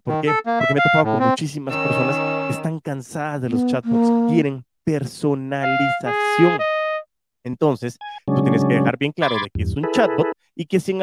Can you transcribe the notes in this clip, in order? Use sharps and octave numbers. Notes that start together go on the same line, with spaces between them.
D#3
A4
A#3
E5
F5
A2
C4
D#3 C#4 E6
B3
A#3
F5
G#4
D#5
G#5
C#3 F#3 G#3 C#4 D4
B5 C6 D6 G#6 A6
E2 G2
E4 G#4 A4 B4